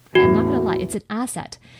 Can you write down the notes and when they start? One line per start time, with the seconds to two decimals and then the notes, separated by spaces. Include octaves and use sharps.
0.15 A1 E2 F#4